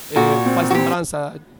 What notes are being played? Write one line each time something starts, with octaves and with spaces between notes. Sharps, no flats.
A#2 F#4
C4
F#4
C4 G4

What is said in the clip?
faz lembrança